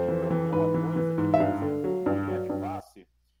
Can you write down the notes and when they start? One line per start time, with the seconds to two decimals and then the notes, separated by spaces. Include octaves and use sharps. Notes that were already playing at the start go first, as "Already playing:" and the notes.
Already playing: F2 C5
0.08 E3
0.30 E3
0.53 G#2 B4
0.74 E3
0.96 E3
1.18 G#2
1.34 E5
1.40 G2 F5
1.62 D3
1.84 F#3
2.06 G2
2.28 F#3
2.49 G2